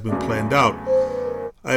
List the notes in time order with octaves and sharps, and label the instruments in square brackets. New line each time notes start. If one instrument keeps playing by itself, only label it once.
[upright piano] E2 C#3 F#3 A3 D4
[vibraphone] C5
B4
A#4